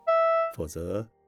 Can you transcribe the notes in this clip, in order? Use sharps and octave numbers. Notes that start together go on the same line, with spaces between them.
E5